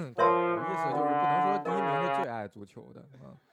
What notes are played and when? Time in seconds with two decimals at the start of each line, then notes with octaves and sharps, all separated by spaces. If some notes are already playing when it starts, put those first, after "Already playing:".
0.18 F3 A#4 C#5 E5 A5 C6
0.54 E3
0.91 D3 C#4 F#4 A#4 D#5 G5
1.64 C#3 A#4 D#5 G#5 C#6